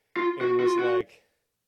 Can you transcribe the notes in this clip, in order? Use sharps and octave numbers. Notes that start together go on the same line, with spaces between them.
F4
F#4
F#4
F4
F#4